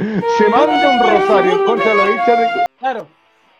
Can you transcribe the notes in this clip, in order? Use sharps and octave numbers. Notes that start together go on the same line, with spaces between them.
A#4
F#5
G4
C#5
F5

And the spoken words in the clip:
se manda un rosario en contra de los hinchas de... Claro.